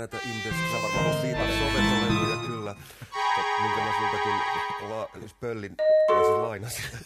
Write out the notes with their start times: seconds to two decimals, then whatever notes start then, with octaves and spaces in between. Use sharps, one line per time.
0.13 G4
0.51 E3 C5
0.96 D3 E3 C4 A#4 D#5
1.35 G#1 A3 E4 A5
1.78 G#2
2.10 A#2 D#3 E3 D#6
3.10 G#4 G5 A#5 B5 C#6
5.79 D#5
6.08 F#4 A4 F#5 C6